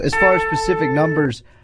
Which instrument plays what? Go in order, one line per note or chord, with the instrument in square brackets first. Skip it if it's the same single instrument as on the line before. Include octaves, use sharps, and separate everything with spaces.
[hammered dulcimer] A4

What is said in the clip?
As far as specific numbers,